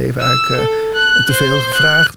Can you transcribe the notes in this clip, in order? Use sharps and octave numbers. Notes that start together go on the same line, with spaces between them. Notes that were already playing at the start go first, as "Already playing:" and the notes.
E6
A4
F#6
C5
F#6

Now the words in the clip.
leven eigenlijk uh, te veel gevraagd.